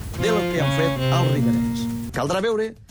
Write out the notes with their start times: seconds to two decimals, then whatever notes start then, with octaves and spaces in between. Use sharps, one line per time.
0.19 F3 F4
0.59 C#3 C#4
0.99 C3 C4
1.39 A#2 A#3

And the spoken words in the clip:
de lo que han fet els riberencs. Caldrà veure